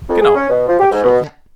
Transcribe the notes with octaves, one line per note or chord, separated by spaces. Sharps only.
F2
G#4
C#4
B2
F3
G4
G#2
B2